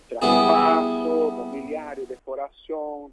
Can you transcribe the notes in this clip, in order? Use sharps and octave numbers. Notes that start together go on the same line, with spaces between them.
G3 B3 E4 G#4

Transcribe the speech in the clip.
traspaso, mobiliario, decoración,